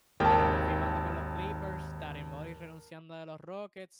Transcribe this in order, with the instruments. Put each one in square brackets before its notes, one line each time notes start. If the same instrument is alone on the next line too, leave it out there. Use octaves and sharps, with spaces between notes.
[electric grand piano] G#1 D#2 G5 [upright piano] A#4 A5